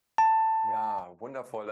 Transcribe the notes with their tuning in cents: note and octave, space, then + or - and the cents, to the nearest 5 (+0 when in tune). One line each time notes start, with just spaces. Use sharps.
A5 +15